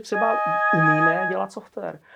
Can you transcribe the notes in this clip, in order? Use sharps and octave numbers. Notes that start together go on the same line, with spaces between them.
D#5 G#5